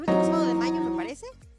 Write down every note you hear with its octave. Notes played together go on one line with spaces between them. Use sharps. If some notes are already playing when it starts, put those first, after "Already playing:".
E3 F#3 C4 D#4